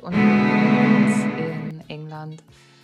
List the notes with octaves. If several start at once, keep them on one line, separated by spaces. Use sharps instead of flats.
B2 D3 G#3 A3 B3